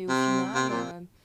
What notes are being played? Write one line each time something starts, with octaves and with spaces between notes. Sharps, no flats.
C3
C3
A#2